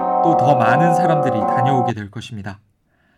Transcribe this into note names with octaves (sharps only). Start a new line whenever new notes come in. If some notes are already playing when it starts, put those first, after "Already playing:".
Already playing: F#3 C4 D#4
A#2
F#3 C4
A#2
F#3 C4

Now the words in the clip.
또 더 많은 사람들이 다녀오게 될 것입니다.